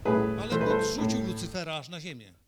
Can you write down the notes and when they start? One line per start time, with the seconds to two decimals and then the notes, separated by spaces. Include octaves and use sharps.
0.05 A2 G#4 B4
0.52 E3 A3 C5
0.61 B4
0.70 A4 C5
0.98 A2